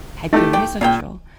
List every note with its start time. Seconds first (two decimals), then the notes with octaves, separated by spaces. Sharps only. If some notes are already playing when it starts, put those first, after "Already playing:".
0.33 A3 D#4 E4 G4 A4
0.53 D5 G5
0.81 A#2 G#4 F5 G5